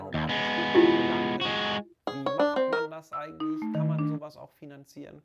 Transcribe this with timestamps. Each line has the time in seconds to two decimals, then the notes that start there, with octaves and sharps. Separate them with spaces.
0.14 D#2
0.29 G#3 B3
0.75 E4 F4 G4
1.41 G#3 F#4
2.07 G#4
2.26 C#5
2.39 D4
2.56 C4
2.73 A#4
3.13 E6
3.40 D#4
3.62 A3
3.75 D#3
3.99 D4